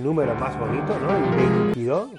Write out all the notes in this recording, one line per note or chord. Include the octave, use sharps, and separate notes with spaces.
D2 D3 G3
G1 G2 D#3 G3
C2 C3 G3 G4
F3 F4
A#4
G#3 G#4
D3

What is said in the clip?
número más bonito, ¿no? El 22,